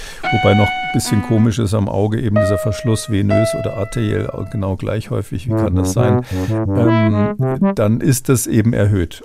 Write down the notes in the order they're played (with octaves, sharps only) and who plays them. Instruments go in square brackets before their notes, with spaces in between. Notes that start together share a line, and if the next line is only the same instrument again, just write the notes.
[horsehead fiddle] F#5
B3
[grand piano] D#5
E5
[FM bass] A2
F#2
B2
F#2
A2
G2
E4
G#3
C3
G3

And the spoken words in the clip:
wobei noch ein bisschen komisch ist am Auge eben dieser Verschluss venös oder arteriell genau gleich häufig wie kann das sein, ähm, dann ist das eben erhöht.